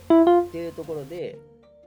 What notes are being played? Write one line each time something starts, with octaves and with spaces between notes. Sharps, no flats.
E4
F4